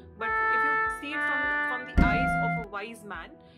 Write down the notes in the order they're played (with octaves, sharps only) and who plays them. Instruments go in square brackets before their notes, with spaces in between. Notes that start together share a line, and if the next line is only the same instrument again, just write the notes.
[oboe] A4
D4
[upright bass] E3 C4 [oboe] F5